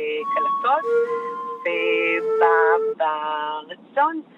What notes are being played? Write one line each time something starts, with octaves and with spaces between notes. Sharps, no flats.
C#6
A#4
C6
A4